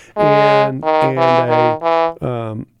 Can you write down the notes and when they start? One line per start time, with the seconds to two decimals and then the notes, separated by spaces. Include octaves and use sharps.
0.18 G#3
0.83 D#3
1.17 E3
1.49 D#3
1.83 E3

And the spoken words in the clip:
and and a um,